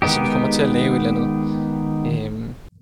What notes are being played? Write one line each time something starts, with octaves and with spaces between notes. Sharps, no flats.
D#3 G#3 B3 D#4 G4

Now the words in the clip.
Altså vi kommer til at lave et eller andet øhm, øh,